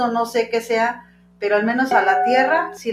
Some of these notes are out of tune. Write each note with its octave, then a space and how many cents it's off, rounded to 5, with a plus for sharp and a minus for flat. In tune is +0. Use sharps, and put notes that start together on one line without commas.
G#4 -40 F#5 +0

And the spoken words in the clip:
o no sé qué sea, pero al menos a la tierra sí